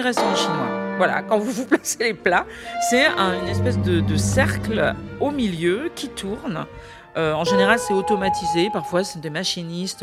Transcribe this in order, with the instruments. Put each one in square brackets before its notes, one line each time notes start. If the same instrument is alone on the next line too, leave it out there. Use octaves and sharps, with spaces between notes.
[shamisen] E3 [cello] G3 D5 [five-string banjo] D4 A#4
[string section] F5
F4 A#4 D#5
G1 C#2
[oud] B4 [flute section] G#5